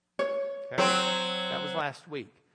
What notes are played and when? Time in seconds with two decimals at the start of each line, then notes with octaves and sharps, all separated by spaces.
0.19 C#5
0.78 F#3 C4